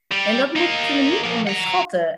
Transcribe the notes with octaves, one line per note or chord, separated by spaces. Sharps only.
G3
A#3 D#4
F3 A#3
F#5 A#5